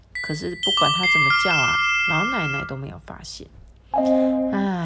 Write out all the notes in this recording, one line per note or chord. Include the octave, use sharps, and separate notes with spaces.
B6
G7
D6
C7
F6
E7
C4 D#5 F5 G#5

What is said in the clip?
可是不管他怎么叫啊，老奶奶都没有发现。啊！